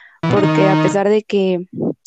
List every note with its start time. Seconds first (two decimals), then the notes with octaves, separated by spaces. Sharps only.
0.23 E3
0.30 B2
0.37 D#4
0.43 D#3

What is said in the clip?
porque a pesar de que,